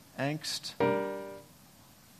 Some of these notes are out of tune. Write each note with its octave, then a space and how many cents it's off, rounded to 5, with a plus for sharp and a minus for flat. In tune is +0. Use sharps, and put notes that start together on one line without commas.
G3 +0 D4 -15 A#4 +10